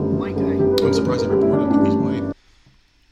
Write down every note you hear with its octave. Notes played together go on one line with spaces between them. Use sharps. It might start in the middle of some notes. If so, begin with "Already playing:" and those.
Already playing: G1 F#2 D3 G3
G1
F#2 D3 G3
G1 G4
B4
F#2 D3 G3 A#4
A#4
G1 B4
A#4
F#2 D3 G3 G4
E4
G1 D4
C#4
D4
G2 E3 G3
G1